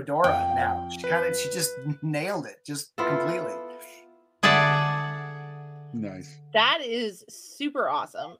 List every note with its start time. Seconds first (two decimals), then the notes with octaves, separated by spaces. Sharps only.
0.24 F2 G5
1.04 B4
2.98 B3 E4 F4 A4
4.43 D3 G#4 D5 E5 F#5 A5